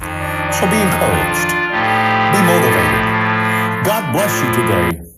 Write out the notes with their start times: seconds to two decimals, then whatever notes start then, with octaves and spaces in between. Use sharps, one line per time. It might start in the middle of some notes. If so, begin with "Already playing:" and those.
Already playing: F2 D#3
0.19 D4
0.50 D#4
0.80 D#4
1.10 D4 F4
1.71 A2 F3 D#4 G4
2.32 F4 A4
2.62 D#4 G4
3.84 D4
4.14 A2 F3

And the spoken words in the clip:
So be encouraged. Be motivated. God bless you today